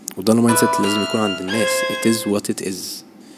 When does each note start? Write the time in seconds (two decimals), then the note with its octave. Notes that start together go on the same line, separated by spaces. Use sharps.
0.49 B4 D5 E5
0.83 E5 F6
1.48 C5 G#6